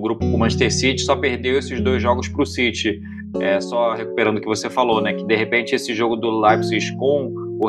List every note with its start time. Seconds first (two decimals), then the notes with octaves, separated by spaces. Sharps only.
0.20 F2 D3 F#3 B3 F#4
1.78 F2 F3 G#3
3.35 F#3 C#4 F#4 A4 C#5
4.92 F#3 C#4 G#4 C#5
6.48 A2 F3 A3 F4